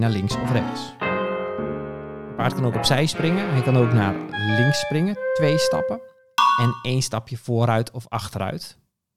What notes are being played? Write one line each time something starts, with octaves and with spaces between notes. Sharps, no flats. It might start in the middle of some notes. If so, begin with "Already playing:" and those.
G4
B2 A3 B3 C5 E5 A#5
E2 G#2
C#4 A4
C2 F#2 G#3 C5
D2
C#3 F#3
D#2 A#2 E3
E3 F3 G#3
F#4
D#3
G#5
D5
C5
A#5 B5 C#6 D6 F#6